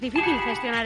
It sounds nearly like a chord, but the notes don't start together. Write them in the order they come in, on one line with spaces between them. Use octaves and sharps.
A5 G#4 G4 F#5 B5